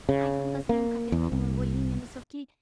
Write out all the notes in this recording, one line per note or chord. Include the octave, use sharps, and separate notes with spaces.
C#3
A#3
E2
C2